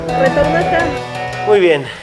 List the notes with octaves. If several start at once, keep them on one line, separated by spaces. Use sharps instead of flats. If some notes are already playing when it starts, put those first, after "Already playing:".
Already playing: E3
B3
D4
F#3
B2 F#3
B3
D4
F#3
F#3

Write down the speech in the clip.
¿Retornaste a Muy bien,